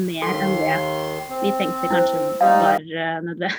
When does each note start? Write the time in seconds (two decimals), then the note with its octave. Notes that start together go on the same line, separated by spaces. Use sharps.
0.22 D#2 D#3 A4 C6
1.30 C4
1.91 E4 C5
2.41 G3 D#4 G4 C#5 F5